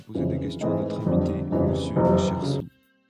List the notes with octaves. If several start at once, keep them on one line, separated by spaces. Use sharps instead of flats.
F2 C#3 E3
G#2 E3 G#3 C4 D#4
F1 F2 D3 G3
F1 F2 C#3 E3 G3
F#1 F2 C3 E3
C#3